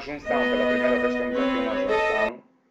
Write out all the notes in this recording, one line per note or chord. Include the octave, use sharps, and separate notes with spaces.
B3 D#5
C4 B4 C#5
A4 D#5